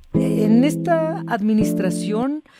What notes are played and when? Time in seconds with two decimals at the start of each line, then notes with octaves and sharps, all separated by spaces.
0.14 E3 G#3 C4
1.60 F3 A3 D4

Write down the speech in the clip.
en esta administración